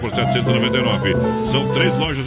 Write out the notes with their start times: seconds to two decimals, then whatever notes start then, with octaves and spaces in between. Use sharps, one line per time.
0.12 C2 F5
0.25 F5
0.29 E5
0.46 B2 A3 C5
0.63 B4
0.80 C2 C5
1.02 B4
1.14 B2 A3
1.24 A4
1.47 C2 A4
1.70 B4
1.80 C3 G3